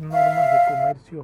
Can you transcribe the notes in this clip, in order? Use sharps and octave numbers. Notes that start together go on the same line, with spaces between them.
E5 F5